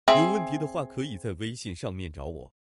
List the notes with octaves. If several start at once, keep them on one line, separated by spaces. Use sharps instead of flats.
C4 G#4 E5